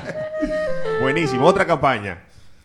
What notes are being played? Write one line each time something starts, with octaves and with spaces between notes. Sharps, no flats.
D#5
D#5
D#5
C5
A4
A4
G4